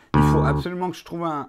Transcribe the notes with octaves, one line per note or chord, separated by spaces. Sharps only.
D2